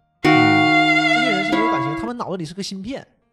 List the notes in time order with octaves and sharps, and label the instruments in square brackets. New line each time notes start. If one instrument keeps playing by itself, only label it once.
[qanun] D#3 F#4 [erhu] F5
[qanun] E4 C#5